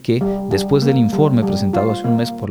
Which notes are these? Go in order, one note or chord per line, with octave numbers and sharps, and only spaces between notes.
G3
G3
A#3
G3
G3
F4
A#3